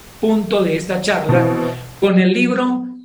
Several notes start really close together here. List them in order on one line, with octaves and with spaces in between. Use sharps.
B2 C4 E3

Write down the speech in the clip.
punto de esta charla, con el libro